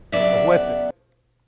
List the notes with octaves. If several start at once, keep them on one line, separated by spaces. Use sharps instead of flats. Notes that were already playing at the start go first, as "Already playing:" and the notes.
C#3 F#3 B3 D5 E5